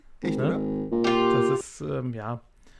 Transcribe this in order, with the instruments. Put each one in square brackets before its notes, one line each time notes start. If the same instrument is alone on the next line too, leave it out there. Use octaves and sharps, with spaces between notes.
[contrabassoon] G#1
A#2
[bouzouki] F4 G4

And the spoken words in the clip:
Echt, Ne? oder? Das ist, ähm, ja,